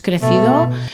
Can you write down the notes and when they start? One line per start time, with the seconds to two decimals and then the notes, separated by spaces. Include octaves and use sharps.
0.22 B2 A3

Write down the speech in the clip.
crecido